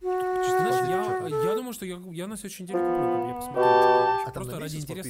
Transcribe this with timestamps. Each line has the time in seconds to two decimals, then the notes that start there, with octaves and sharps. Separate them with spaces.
0.03 F#4
1.30 A4
2.74 F3 B3
3.57 B2 G4 A5